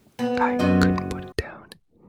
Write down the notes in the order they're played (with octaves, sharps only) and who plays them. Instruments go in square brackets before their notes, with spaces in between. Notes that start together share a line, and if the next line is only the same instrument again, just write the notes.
[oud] B3
[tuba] F#2 [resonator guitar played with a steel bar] C3 F#4 D#5
[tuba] F#1